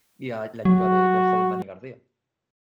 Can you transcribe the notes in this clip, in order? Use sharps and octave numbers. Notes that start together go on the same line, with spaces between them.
F#3 F#4